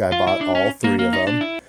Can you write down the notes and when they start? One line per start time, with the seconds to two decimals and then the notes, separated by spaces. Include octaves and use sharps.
0.12 F4
0.27 E4
0.41 D4
0.55 C#4
0.84 A#3
0.99 A#3
1.13 D#4
1.27 D4
1.41 E4